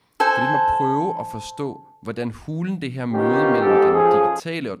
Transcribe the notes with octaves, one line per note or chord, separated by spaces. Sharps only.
A4 C5 G#5
D#3 B3 C#4 F4 G4
G#2 G4 A4
F3 C#4 G#4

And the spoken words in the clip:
for ligesom at prøve at forstå, hvordan hulen det her møde mellem den digitale og